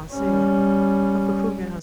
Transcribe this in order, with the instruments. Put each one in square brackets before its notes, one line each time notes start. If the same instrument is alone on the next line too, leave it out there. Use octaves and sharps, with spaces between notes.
[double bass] G3 C#4